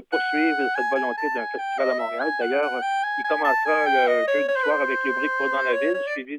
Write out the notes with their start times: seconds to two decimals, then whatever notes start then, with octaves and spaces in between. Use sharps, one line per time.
0.13 F#5
0.76 G#5
0.95 G#5
1.17 A5
1.38 G#5
1.58 G5
1.78 D#5
1.99 E5
2.20 G#5
2.41 F#5
2.62 F#5
2.82 G5
3.03 G#5
3.24 G#5
3.45 A5
3.65 G#5
3.86 G5
4.08 D#5
4.28 C#5
4.49 C#5
4.56 C5
4.63 B4
4.71 C5
5.72 C#5
5.94 C#5
6.07 D5